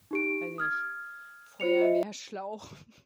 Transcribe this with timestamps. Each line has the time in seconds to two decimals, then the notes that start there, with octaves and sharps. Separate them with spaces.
0.11 D#4 G4 D7
0.58 D#6 F6 G#6
1.60 F4 C5 C#7 F7
1.79 F4 D#5 E5